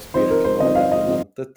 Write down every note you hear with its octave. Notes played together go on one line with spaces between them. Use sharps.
F3 C4 D#4 C5
A#4
C5
F3 C4 D#4 D#5
F5
D#5
F3 C4